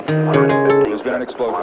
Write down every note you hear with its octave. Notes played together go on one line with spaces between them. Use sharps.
D#3
C#3
G#3
A4